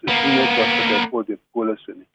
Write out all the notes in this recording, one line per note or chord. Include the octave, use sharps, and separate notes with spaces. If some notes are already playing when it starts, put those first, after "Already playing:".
A#3 B3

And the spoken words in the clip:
Dit is nie net wat gedek word deur polisse nie.